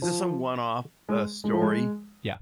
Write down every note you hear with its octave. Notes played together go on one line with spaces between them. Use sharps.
F3
G#3
G#3
F3
G#3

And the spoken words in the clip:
is this a one-off uh, story? Yeah.